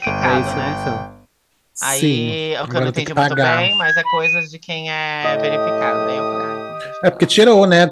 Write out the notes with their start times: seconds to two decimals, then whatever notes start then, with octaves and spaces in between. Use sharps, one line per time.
0.02 G1 G5 D7 D#7
3.31 F#6
3.62 F7
3.83 G#6
4.05 B5
4.23 D#7
5.24 A2 G4 D#5 D#6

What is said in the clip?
é verificado, isso que né? aconteceu. Aí, Sim, o que eu não entendi que muito pagar. bem, mas é coisas de quem é verificado. Aí eu falei, ah, então deixa. É porque tirou, né?